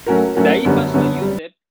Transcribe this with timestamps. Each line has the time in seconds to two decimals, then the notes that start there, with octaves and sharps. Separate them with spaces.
0.07 F#3 A3 C#4 F#4 A#4
0.35 F#3 A3 C#4 F#4 A#4
0.65 F#2 D3 G3 B3
0.94 F#2 D3 G3 B3
1.22 G3